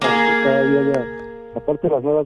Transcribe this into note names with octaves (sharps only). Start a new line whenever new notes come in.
A#3 G#4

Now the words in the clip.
a, que cada día ya, aparte de las nuevas